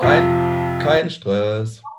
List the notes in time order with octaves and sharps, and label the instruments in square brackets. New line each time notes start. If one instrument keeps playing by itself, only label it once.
[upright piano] F2 C3 F3 F4